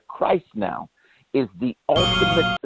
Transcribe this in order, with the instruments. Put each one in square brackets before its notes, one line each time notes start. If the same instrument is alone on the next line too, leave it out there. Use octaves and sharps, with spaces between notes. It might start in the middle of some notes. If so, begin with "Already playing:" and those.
[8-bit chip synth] G1 C#6 D#6 [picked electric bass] A#2 F#3 [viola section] F5 [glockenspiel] D#7 G7